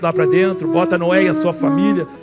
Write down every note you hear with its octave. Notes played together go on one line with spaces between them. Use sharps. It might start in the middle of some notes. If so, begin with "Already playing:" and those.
F#4
E4
D#4
C#4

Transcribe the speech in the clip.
lá para dentro, bota Noé e a sua família.